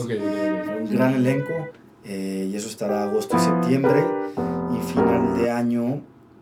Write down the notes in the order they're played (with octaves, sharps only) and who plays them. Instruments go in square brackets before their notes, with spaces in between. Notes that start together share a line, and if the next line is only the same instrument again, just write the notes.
[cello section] D#4
G#3
B4
[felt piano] G4
F3 B3 E4 B4
D4 G4 A#4 B4
F1 B3
B1 F#2 C3 B3 A#4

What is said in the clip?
Ok, ok, ok. Fue un gran elenco eh, y eso estará agosto y septiembre. Y final de año